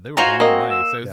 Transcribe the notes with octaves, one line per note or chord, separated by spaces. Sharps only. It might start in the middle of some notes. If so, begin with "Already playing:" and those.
D#4 F4 F#4 C5 G#5 A#5
A#3 C4 D#5
E6